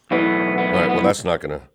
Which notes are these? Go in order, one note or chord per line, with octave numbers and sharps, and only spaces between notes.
B1 A2 E3 B3
B3
B3
B3